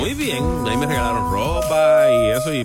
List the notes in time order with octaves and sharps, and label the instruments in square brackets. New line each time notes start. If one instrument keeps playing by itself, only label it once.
[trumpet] B3
D#5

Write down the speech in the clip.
Muy bien, ahí me regalaron ropa y eso, y